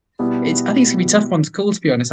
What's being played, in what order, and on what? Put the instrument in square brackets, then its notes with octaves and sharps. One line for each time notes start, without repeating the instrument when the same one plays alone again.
[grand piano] B2 G3 B3 E4